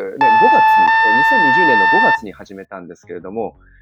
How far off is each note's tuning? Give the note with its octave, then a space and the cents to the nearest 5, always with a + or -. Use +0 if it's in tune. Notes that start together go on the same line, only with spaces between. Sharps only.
A5 -10
A5 +30